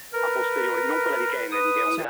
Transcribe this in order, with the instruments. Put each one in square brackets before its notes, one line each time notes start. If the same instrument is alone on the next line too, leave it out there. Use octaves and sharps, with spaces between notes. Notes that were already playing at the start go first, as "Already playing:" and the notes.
[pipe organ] A#4 [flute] B4
[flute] B4 [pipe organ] D#6